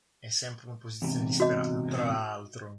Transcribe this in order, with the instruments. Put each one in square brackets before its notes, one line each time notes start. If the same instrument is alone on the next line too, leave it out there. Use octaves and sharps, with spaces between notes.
[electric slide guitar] E2 G#2 C3
[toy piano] F#4 D#5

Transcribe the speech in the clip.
è sempre una posizione disperata, tra l'altro.